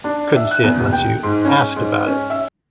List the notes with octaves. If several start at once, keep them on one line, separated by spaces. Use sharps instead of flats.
D4
E5
F#6
E2
D#1
G5
G#2
C#4
G#2
C#4
E5